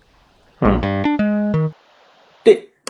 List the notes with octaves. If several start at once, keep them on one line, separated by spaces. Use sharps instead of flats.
A#1
G2
D4
G#3
D#3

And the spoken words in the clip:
嗯，对，